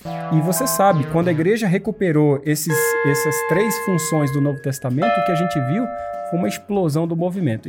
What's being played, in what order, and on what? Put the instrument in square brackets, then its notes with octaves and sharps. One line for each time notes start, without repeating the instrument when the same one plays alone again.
[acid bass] E3 [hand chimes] D5 F5 F#5
[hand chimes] C6 G6
[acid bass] D#3 [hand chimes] B3 A4
[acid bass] B2
[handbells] A#4 [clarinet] A5 [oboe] C6 [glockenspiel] G#6
[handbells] D5 F5 E6